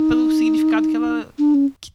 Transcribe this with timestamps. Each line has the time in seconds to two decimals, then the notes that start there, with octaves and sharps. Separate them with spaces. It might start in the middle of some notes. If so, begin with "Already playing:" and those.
Already playing: D#4
1.38 D4
1.54 C#4